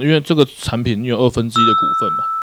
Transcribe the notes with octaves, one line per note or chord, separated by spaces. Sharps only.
E6